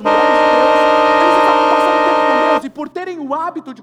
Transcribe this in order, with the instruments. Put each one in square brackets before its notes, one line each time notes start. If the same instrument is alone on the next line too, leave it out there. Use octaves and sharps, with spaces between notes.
[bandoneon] D4 D#4 A#4 C5 D#5